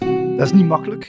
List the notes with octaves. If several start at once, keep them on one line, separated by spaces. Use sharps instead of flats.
C3 E3 G3 C4 F#4
G4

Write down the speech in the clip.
Dat is niet makkelijk.